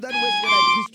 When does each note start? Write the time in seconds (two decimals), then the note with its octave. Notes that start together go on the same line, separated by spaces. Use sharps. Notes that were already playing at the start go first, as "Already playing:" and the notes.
0.11 G#5
0.45 C6 D6